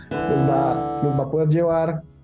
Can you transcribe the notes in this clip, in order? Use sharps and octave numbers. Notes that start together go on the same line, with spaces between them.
D3 E3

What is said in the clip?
los va, los va a poder llevar